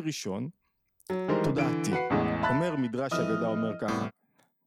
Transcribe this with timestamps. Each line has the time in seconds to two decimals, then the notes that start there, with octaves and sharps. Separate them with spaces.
1.10 F#3
1.28 D#3 E3 G3 G#3 A#4 C5
1.58 D3 E3 D7
1.91 F#4 B4 F#5 C7
2.10 A1 E2 E3 G#3
2.42 E5 A5 B5 F#6 A6
3.11 F2 E3 D#5 D#6 F6
3.88 C2 A2 B3 D5